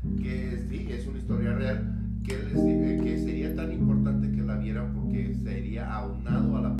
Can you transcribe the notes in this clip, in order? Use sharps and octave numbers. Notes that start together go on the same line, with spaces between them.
F#2 D3 G3 A#3
A2 F#3 A3
D3 F#3 A#3 D#4 G4
E2 C3 E3 G#3
B2 G3 A#3
C#2 C3 E3 G#3 B3